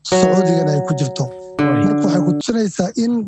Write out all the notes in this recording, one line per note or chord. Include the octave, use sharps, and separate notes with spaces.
F#3
D3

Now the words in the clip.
sacuudigana ay ku jirto marka waxay ku tusinaysaa